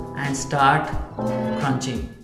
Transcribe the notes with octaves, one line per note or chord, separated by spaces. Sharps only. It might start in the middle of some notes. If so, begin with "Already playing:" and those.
Already playing: C3 E3 B3
B2 A3 C4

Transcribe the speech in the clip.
and start crunching.